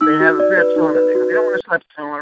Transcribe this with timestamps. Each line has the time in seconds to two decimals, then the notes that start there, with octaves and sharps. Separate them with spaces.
0.01 D#4 E6
0.20 F#4
0.40 D5
0.58 B4
0.76 D#4
0.95 B4
1.15 F#4
1.34 B4